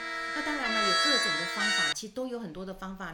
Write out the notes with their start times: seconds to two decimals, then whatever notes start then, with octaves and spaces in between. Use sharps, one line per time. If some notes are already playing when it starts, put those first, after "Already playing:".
Already playing: A#3 E4
0.63 A#3 E4 C#5 E5
1.58 F#5 A#5